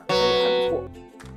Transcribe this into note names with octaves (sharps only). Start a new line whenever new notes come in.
F#3 B4